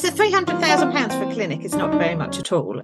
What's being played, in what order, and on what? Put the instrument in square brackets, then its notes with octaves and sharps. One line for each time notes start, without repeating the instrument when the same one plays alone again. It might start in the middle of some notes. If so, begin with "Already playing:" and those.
Already playing: [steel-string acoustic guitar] G2 E3 C#4
[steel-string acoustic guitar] E3 G3 A#3 [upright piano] F4
[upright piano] F#4
F4
C4
[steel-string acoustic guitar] D#2 C#3 F#3 [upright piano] D4
[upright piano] D#4
D4
C#4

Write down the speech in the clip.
So three hundred thousand pounds for a clinic is not very much at all.